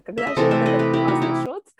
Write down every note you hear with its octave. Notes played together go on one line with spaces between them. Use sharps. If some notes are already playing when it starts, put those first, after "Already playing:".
E5
D#5
C3 E3 A3 A4 C5
C5 E5
B4 D#5
G4 B4
E4 G4
D#4 F#4
E4 G4